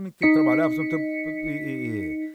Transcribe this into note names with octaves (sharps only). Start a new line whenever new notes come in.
D#4 D#5 B6 C#7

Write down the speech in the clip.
quem trabalhava, um tempo, e-